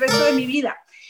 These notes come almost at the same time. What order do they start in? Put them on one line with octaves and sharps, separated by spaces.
A4 A#4 D5